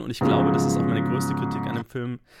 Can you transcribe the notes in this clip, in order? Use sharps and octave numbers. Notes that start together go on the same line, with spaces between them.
G#2 C#3 F3 F#3 B3